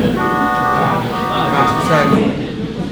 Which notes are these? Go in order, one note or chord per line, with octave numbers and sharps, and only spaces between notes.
B3 D4 F#4
G4
B3 D#4 F#4 G4
G#4
G4
F#4 G#4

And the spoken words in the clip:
مخصوصا.